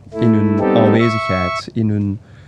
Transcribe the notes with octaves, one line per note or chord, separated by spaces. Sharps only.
A3 E4
G3 B3 C4 D#4 G4 A4
E5 C#6